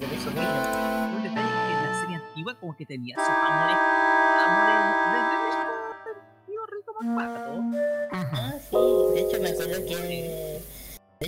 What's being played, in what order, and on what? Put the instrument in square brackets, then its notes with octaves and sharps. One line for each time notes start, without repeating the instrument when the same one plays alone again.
[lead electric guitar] G2 B2
[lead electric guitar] A3 [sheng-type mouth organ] C4 E4 B4
[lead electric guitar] B1 [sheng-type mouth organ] A4 A5
[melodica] D#4 E4 G4
[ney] A#3
D5
[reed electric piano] F#4 G#4 B4 C5 D#5